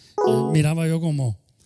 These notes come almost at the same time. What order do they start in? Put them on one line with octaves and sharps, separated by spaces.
G#4 B4 F#4 A3